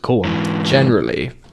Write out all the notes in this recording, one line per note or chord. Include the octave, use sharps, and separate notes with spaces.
G#2 E3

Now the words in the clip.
call on. Generally,